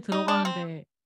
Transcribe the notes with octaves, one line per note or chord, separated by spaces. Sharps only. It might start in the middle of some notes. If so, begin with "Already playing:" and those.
D#4
D4
C4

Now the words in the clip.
들어가는데